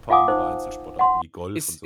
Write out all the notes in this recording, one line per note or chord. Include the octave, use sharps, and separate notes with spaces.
F4 F5 F#5 G#5 D6 D#6
D#4 C5
F#5 C6